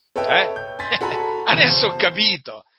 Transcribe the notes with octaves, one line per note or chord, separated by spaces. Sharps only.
A4 B4 C#5 D#5 E5 G5
G6
G#5 C6 A6 B6
F#4 A4 G#5 A#5 B5
C#2 B2 E3
C5 A5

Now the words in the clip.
Eh? Adesso ho capito.